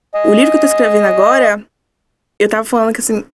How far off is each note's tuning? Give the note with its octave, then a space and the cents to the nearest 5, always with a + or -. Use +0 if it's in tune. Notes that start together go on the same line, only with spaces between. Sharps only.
D#5 +0 G#5 -5